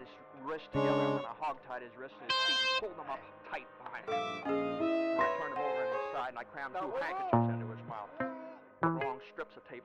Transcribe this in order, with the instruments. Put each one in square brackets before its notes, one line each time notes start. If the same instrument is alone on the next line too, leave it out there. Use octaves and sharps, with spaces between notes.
[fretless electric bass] C#3 [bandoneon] G#3 [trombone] D4 [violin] C#5
[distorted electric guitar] C5
[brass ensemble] A#1 G2 E5 [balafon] A4 F5 [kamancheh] D6
[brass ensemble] A#1 F5 [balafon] C#4 G#4 [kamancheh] D#5
[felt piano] E4 [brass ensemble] E5
[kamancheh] B4 C#5 [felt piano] C6 A#6
[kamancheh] A4 G#5 [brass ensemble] C5 [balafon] F#5
[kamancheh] G#4 C#5
[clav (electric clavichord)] A#2
C4
E3
G#4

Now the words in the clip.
his wrists together and then I hog tied his wrists and his feet and pulled them up tight behind him. Then I turned him over on his side and I crammed Now, two whoa. handkerchiefs into his mouth. Put long strips of tape